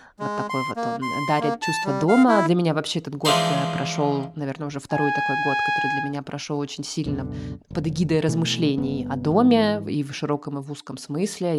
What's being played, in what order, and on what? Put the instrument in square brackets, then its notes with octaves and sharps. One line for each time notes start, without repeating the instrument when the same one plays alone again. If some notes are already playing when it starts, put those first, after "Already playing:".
[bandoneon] G#3
C6
A#3
C6
A#3
A5
G3
F5
E4
[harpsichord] E3 F3 G#3 D4 D#4 C5
[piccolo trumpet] G#5
[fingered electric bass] C#2 F#2 B2 D3
F1
B2 E3 A3
G1 B3
G#2 E3